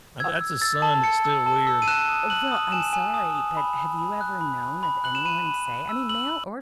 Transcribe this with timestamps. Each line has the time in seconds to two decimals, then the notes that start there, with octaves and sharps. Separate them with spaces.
0.20 E6 G#6
0.41 E6
0.61 E6 A6
0.82 A5
1.04 A5 C#7
1.25 E6
1.46 A5
1.67 E6
1.82 D#7
1.88 F#6 E7
2.09 D#6
2.30 F#6 F#7
2.52 D#6
2.72 G#5 E7
2.93 G#5
3.14 D#6
3.35 D#6
3.57 B5
3.77 B5
3.99 B5
4.21 F#6
4.41 B5
4.63 B5
4.83 B5
5.04 F#6 F#7
5.15 E7
5.25 B5 D#7
5.46 B5
5.67 B5
5.89 E6
6.09 E6 F#7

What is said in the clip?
That's a son that's still weird. Well, I'm sorry, but have you ever known of anyone say, I mean, male or